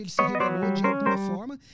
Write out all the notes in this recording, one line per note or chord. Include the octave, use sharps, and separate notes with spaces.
B3 C#5 D#5
D#5
F#3 C5 D5
G3
C#4 A#4 C5
G3 A#4 C5